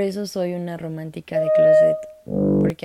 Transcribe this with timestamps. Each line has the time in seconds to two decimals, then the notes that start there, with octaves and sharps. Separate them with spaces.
1.35 D#5
2.28 G1